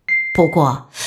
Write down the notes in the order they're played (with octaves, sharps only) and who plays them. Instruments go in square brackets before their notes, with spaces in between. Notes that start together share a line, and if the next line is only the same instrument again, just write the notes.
[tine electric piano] C7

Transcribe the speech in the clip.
不过